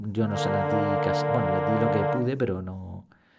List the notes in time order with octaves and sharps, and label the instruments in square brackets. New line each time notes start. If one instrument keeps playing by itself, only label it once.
[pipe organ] D3 A#3